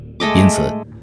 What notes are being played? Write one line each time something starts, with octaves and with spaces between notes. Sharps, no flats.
G#3 A3 D#5 D6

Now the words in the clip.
因此，